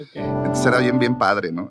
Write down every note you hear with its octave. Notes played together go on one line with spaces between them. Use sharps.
F1 A2 G3 D4
B3